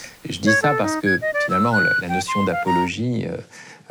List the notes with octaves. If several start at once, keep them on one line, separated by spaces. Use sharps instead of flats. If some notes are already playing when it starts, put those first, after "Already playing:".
C#5
A4
D#4
G#6
D#5
D5
E6
F#6
G5
C6
F5
A#5